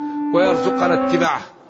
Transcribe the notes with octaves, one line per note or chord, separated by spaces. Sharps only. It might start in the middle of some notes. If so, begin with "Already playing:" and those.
Already playing: D4
B3
C4 B4
C#5
C5
C#5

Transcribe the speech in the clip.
ويرزقنا اتباعه